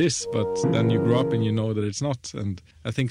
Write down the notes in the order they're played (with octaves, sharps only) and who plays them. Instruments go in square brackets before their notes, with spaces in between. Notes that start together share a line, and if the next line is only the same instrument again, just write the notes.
[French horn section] F#2 A#4
[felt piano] C#3 E3 F3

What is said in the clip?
is but then you grow up and you know that it's not and I think